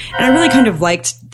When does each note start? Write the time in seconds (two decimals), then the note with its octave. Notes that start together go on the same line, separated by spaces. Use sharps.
0.12 C5 F5 F#5 A#5 B5 G6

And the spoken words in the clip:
And I really kind of liked